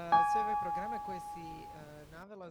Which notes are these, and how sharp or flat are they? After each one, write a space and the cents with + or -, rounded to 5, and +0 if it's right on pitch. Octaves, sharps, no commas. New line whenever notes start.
G#5 +0 D6 -40